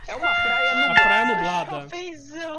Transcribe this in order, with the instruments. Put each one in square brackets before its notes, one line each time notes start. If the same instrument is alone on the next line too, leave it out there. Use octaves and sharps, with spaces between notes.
[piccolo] F5
[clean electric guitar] A5